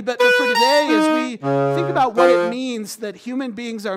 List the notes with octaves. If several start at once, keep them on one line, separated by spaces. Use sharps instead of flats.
B4
A#5
D#4
C#3
F3